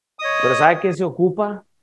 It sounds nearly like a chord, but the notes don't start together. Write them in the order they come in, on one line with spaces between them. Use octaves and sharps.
D#6 D#5 C#5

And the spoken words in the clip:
Pero ¿sabe qué se ocupa?